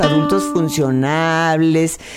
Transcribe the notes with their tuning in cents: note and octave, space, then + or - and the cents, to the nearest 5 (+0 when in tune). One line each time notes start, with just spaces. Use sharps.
D4 +0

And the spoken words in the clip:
Adultos funcionables,